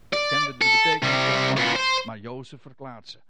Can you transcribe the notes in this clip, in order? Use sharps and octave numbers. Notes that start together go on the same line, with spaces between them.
D5
A4
C3 G3
A#2 B3
C5